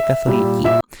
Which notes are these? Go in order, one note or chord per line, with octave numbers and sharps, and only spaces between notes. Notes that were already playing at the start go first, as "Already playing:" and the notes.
Already playing: E5
A#2 G3
A#2 E5